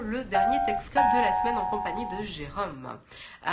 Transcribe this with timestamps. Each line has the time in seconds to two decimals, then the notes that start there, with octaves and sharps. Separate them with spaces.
0.34 F5 G5
0.97 F#5 G#5 A#5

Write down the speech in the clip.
le dernier Texcop de la semaine en compagnie de Jérôme.